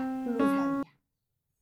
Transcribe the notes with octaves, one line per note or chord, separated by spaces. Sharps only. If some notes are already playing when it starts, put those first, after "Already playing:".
Already playing: C4
C#4